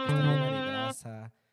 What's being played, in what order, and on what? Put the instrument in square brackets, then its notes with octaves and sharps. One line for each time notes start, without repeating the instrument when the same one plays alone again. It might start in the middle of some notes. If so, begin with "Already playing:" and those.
Already playing: [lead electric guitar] C4
[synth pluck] D3
D3